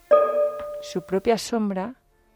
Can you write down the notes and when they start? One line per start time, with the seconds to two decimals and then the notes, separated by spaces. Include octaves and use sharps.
0.11 A4 D5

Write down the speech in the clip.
Su propia sombra,